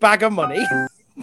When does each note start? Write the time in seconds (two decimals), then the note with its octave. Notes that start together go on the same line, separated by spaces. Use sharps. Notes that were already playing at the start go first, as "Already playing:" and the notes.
0.42 F#5 D#6
0.57 G5
0.71 C3